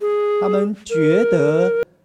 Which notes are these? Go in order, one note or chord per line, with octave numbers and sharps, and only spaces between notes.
G#4
A#4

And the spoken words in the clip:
他们觉得，